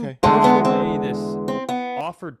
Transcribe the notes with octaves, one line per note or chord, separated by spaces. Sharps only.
E2 D3 G#3 A3
B3
C4
C4
B3